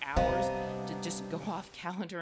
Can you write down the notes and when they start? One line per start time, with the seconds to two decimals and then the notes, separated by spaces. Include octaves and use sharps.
0.16 C3 G3 B3 D4 D#4 C5 F5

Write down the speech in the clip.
hours to just go off calendar